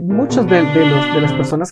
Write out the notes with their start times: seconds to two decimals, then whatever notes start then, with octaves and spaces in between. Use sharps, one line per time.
0.10 A#2 A#3
0.29 B2 B3
0.48 D4
1.24 C3 C4